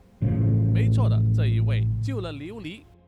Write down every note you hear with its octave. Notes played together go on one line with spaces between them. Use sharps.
A1 A2 C#3 F3